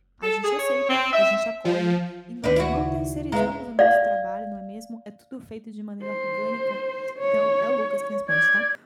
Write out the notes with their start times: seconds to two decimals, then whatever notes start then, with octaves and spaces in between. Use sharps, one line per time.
0.23 A4
0.43 G#4
0.58 C#5
0.89 C4
1.13 E5
1.65 F3
2.44 D2 D#3 D4 D#4 B4
2.56 E4 F#4
2.74 C#3 D#4
3.32 G#3 E4 B4 F5 A#5
3.79 D5 F5
6.03 C5
7.19 C#5
8.29 D5 G#6